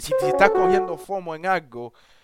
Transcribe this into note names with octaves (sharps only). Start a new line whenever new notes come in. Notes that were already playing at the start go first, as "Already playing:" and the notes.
C5
F#4
C#4
A4
F#4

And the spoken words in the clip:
Si, si estás cogiendo FOMO en algo,